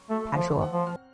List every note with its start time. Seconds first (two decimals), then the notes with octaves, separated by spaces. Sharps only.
0.10 A3
0.35 F3
0.72 F3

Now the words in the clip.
她说。